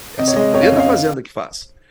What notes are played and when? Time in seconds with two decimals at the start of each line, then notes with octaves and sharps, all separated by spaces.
0.18 C3 D#5
0.28 C#5
0.36 G#3 D#5
0.53 F2 C#5
0.62 F5
0.72 C#3 D#5
0.80 F5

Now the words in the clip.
É a Secretaria da Fazenda que faz.